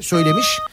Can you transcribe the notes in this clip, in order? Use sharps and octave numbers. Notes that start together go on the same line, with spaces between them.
D#5